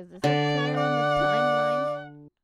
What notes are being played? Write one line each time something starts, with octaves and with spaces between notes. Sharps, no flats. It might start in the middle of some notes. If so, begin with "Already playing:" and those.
D3 D5
D5 F#5